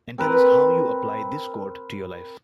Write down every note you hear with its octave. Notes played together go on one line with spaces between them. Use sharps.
C4 A#4 B4